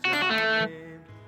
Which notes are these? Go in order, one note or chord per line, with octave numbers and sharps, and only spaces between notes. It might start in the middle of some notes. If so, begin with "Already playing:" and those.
F#4
D4
F#4
A3